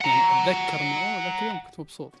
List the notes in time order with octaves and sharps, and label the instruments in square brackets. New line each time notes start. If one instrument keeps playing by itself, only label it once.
[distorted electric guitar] F#5 A#5